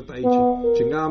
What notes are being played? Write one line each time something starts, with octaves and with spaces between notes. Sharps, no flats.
B3
A#4